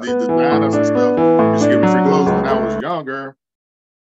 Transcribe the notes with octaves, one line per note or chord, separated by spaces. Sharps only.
B3
E3
A2
D4
B3
E3
A2
D4
F#3
C#3
C#2
A3